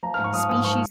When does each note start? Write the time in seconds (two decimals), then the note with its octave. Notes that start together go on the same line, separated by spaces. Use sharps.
0.03 F3 A#5
0.14 G#2 F6
0.24 C#6
0.33 F3 D#6
0.49 G#2 D#6
0.64 F3 C#6